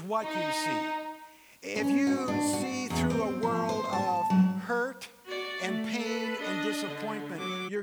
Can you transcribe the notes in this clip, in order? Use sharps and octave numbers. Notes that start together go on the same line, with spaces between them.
D#4
C#4
F#4
D4
F#4
E2
C4
F3
C5
A5
F#3
F#4 D5
A3
A4 B4
D4 D#5
D3
F#3 D6